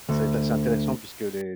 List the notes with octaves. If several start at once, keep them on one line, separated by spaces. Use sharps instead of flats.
D2